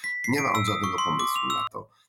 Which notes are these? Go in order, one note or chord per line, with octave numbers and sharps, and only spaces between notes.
B6
C7
D7
E6
D#6
C#6
C6
D6
F7
E6